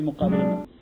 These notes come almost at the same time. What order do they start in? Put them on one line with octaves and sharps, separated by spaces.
F#3 G#3 D4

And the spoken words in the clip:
مقابل النص.